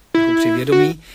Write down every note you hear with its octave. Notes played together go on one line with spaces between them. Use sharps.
E4
F#4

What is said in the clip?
trochu přivědomí.